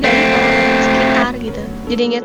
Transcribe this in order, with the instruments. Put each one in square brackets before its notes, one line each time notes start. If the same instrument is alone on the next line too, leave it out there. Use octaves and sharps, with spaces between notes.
[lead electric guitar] A3 C4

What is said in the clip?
dari orang-orang sekitar gitu. Jadinya